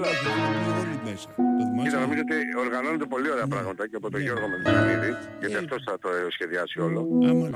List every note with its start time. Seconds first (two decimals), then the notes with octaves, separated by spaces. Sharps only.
0.04 C#5 D#5 E5
0.24 A2 D#4
1.38 B3 F4 F#5
4.37 G#6
4.66 A2 D4 D#5 E5 F#6
6.77 E3
7.11 B3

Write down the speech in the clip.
εντελώς, να έχουν μπει όλοι μέσα. Το θυμάσαι. Κοίτα, νομίζω ότι οργανώνονται πολύ ωραία πράγματα και από τον Ναι. Γιώργο Μελισσανίδη, γιατί Ναι. αυτός θα το σχεδιάσει όλο, Α, μάλιστα.